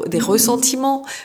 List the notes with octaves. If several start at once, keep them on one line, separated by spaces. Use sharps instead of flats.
A#3
C#4
C4
A#3
C4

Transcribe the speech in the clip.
ressentiments